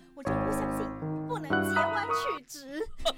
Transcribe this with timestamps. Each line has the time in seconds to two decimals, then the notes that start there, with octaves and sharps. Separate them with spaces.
0.25 G#1 C#5
1.02 D#3
1.50 G2 E4 F#4 F#5 F#6
1.76 E5 A#5 B5 D#6 F#6 B6
2.09 A#4 C#6 D#6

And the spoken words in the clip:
我就不相信不能截弯取直，